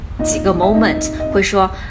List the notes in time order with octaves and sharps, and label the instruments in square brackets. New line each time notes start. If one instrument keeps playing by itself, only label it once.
[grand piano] A#2 D#4 D#5
E5
D#4 D#5
D#5